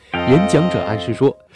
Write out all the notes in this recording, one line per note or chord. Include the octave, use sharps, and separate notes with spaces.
F2 A4 C5 D#5 F5 G5